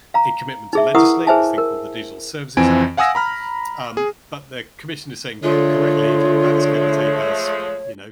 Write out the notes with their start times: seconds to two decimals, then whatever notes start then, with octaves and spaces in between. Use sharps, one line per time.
0.14 F5 A#5
0.73 D#4 G#4 E5
0.95 E4 A#4 B4 F#5 C#6 D#6
1.27 G#4 B4 C5 E5 G#5 A5
1.58 A#4
2.57 F2 E3 C4 G#5 D7
2.97 F5 F#5 G#5 D#6 E6 A#6
3.15 A#5 B5 F6
3.97 G#4
5.43 D3 F3 G#3 A3 F4 C#5